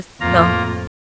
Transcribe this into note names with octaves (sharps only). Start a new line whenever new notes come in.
F2 A2 A#3 F4 A#5